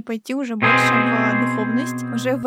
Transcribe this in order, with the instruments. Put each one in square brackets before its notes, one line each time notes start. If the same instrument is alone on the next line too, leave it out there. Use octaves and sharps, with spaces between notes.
[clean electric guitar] B2 C4 G#4 C5